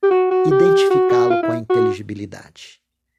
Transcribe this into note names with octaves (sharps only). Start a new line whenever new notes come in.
G4
F#4
F#4
G4
F#4
F#4
F4
E4
F#4